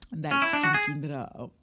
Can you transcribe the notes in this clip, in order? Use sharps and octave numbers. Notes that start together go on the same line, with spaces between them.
C#4
E4
D4
F#4
G#4